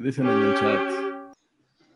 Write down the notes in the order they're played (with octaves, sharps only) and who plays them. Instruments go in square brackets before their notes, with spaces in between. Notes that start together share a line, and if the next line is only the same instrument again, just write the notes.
[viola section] C#4 G4